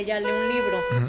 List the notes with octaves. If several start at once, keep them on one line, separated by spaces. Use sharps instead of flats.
B4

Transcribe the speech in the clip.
ella lee un libro,